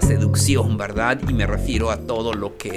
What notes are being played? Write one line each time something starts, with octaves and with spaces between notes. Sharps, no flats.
G2 C#3
D4
F#1
D#2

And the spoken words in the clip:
seducción, ¿verdad? Y me refiero a todo lo que